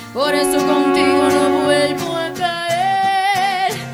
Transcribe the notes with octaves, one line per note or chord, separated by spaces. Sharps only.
C#4 F#4